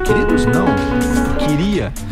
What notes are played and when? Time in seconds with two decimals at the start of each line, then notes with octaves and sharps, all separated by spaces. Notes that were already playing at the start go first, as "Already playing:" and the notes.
Already playing: F#4
0.09 G#3
0.28 B3
0.47 B3
0.66 C#4
0.91 B3
1.10 B3
1.17 C#4
1.36 D4
1.41 C#4